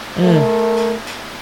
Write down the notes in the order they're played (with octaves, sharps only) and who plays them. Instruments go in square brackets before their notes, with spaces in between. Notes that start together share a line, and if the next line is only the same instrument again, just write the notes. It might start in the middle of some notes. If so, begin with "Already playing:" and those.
[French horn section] A3 A#4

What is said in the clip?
Mm,